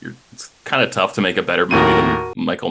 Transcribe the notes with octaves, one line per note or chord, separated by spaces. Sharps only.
D#2 A2 F#4 A#4 D#7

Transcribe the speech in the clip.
it's kind of tough to make a better movie than Michael